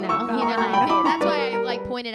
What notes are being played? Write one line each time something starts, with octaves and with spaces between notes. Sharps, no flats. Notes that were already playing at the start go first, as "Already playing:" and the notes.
Already playing: F#3 E4
C#6 E6
A#3
A#5 C#6
B2 A#5 C#6
G5 B5
E4 B5 D6
A#5 C#6
G3 B4 D5
A#4
G3 A#4
B4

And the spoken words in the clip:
know, little you know how it ballerina. be. That's why I like pointed